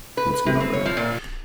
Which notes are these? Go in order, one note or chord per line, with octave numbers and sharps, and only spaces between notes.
B4
B4
C3
C4
C#5
F3
A#2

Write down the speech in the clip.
let's get over that.